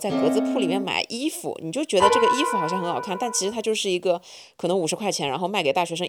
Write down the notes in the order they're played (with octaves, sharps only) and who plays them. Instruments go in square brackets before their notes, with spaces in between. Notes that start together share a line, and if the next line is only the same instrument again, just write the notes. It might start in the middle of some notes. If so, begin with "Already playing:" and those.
[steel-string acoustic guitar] A#3 C4 C#4 A4 D#5 E5
[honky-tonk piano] A#4 B4 A5 B5 C6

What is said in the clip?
在格子铺里面买衣服，你就觉得这个衣服好像很好看，但其实它就是一个可能五十块钱，然后卖给大学生。